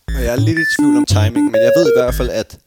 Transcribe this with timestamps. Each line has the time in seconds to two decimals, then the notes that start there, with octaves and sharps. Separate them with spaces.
0.08 A1
0.38 A2
0.57 A6
0.79 D4
1.10 G2
1.36 D4
1.54 C#5
1.85 A#4
2.08 G#1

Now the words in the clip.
Og jeg er lidt i tvivl om timing, men jeg ved i hvert fald, at